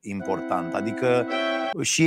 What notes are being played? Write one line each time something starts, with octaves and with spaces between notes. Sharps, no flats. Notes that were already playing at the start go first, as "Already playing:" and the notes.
C4 E4 F#5
C#5 E5 G5